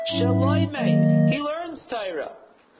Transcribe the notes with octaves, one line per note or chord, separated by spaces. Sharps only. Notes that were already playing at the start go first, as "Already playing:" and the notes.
Already playing: E5
G#2 F#3 C#4 E4
D#3 F#3 A#3 D#5